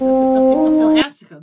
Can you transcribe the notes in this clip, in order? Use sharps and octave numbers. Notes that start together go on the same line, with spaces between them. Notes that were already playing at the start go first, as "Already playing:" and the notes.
Already playing: C4
D#4